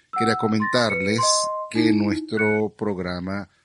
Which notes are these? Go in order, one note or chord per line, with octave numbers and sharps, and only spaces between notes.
F#5 E6
C6 A6 A#6
B4 C#7
D#5 C6
D#4 E4
F#6 C#7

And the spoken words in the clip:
quería comentarles que nuestro programa